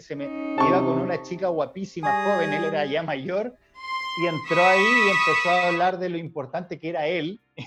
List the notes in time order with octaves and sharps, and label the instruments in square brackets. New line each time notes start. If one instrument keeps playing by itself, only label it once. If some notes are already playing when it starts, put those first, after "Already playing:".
[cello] C#4 D#4
[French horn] C3 [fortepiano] A5 C#6
[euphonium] G3 [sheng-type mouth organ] G#4 D#6 [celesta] G#5 C#6 A#6
[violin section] C6
B5 C#6 D#6 E6 B6